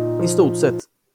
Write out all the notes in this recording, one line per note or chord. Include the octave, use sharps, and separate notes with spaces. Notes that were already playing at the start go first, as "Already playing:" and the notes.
Already playing: A#2 D#4
F3